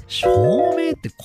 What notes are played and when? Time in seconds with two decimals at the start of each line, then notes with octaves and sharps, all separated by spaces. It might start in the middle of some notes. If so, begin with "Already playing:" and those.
0.23 F#4 B4 D5 F5
0.44 D#5
0.59 F5
0.65 E5